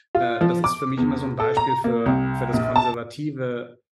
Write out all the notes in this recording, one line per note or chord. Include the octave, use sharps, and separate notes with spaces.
F4
F3
D6
E2
A4
A#5
A#3
C2
A#1
A5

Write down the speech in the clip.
Äh, das ist für mich immer so ein Beispiel für, für das konservative